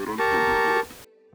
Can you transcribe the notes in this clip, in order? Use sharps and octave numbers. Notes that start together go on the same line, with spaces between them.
G4 A#4 A5 A#5 C#6